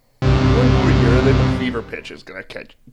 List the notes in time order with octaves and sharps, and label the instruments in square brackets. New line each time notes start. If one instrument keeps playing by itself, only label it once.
[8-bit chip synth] B1 G2 C3